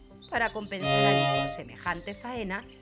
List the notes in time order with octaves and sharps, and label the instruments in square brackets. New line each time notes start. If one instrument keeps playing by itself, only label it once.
[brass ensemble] C#3 [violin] D#5 F5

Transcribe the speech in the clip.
Para compensar a Lee por semejante faena,